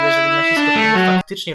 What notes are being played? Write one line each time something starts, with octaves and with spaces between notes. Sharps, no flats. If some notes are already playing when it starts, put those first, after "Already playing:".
Already playing: E4
D4
A3
F#3